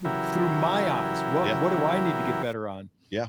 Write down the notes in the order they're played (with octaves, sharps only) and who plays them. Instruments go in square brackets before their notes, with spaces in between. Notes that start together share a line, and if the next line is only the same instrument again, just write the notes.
[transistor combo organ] C#3 E3 F#3 E4 G4 A#4